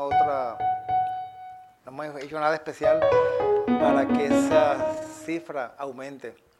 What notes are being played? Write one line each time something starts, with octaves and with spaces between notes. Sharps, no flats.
F#5
F#5
F#5
D#5
C#5
B4
G#4
B3
D#4
C#4
B3
C#4
D#4
D#4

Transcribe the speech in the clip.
otra, no hemos hecho nada especial para que esa cifra aumente.